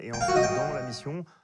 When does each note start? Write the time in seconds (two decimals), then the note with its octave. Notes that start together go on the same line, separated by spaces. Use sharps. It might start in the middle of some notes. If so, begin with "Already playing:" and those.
0.13 G5
0.21 F5
0.28 F#4
0.36 D#5
0.43 G5